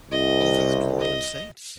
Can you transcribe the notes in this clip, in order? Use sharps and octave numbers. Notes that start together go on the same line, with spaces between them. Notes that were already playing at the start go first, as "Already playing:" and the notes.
C2 D#5
D#5